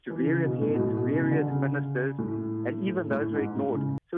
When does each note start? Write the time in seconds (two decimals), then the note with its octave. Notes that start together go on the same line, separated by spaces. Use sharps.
0.10 E3
0.26 C#3
0.44 B2
0.61 A2
0.74 B2
0.79 A2
0.97 B2
1.13 C#3
1.31 D3
1.49 C#3
2.18 A2
2.87 A2
3.10 A2
3.34 G#2
3.56 A2
3.75 C#3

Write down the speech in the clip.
to various heads, various ministers, and even those were ignored. So